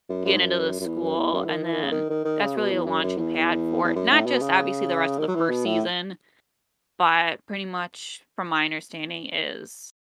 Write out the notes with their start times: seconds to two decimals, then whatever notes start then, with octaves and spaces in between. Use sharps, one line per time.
0.09 F#2
0.25 F#2
0.34 G#2
0.40 F#2
0.80 F#2
0.87 E2
1.02 F#2
1.17 E2
1.33 F#2
1.45 E3
1.48 D#3
1.64 E3
1.73 D#3
1.82 C#3
1.92 D#3
2.10 D#3
2.25 D#3
2.41 C#3
2.57 B2
2.72 E2
2.87 F#2
3.03 F#2
3.18 E2
3.84 E2
3.95 F#2
4.11 A2
4.26 B2
4.42 C#3
5.19 D#3
5.28 F#3
5.35 E3
5.49 B2
5.66 A2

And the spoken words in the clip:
get into the school, and then that's really a launching pad for not just obviously the rest of the first season, but pretty much from my understanding is,